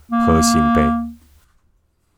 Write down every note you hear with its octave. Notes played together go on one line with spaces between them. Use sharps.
A#3